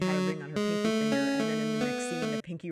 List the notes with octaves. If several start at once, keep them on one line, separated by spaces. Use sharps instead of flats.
F#3
G#3
A3
C#4
A3
B3
A3